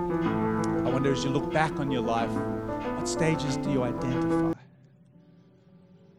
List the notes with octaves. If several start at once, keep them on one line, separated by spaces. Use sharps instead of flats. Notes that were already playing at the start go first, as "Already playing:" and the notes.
Already playing: F3
E3
A2
A3
E3
E3
B3
B3
E3
F3
F3
E4
A3
B3
A2
A2
A2
D4
B3
F4
D4
C4
D3
G3
E4
E3
E3
E3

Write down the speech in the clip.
I wonder as you look back on your life, what stages do you identify?